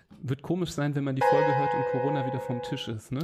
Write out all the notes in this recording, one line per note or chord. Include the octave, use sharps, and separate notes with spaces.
B4 C5 G#5 A#5